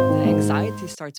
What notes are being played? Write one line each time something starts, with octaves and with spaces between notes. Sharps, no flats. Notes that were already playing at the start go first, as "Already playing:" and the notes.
Already playing: G#1 C5
D#3
G#2